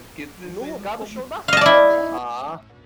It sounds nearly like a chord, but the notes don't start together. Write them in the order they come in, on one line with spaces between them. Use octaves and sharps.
F5 D#5 A5 D5 E4